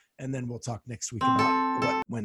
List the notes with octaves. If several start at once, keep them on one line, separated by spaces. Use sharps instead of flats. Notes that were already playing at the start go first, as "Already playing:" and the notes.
C4
A4
A4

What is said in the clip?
and then we'll talk next week about what when